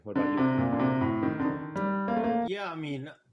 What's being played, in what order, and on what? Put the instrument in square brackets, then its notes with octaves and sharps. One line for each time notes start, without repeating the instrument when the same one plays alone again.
[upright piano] D3
C3
A#2
D3
C3
A2
D#3
D3
D#3
G3
A#3
A3
A#3